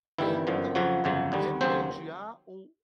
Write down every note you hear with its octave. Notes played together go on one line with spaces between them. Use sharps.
G1 G2 D#3 E3 G3 E4
G1 F#2 D3 F3
F2 C#3 F3 F#3 F#4
G1 F2 C#3 F#3
D#2 D3 G3
D#2 C#3 F#3 C4 C5